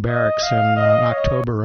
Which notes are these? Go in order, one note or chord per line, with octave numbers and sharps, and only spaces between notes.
D#5
F5
D#5
C#5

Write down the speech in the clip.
barracks in uh, October